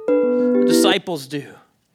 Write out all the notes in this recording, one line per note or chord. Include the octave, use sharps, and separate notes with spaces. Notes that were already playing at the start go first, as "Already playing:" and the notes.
Already playing: A4
D4 B4
B3
B3
G4
E4